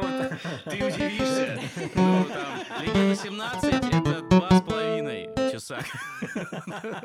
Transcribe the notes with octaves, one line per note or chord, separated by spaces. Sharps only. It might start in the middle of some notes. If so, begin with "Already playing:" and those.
C4
C4
D4
C4
F#3
A3
G3
F#3
D4
C4
B3
E3
D3
F#3
F#3
A3
C4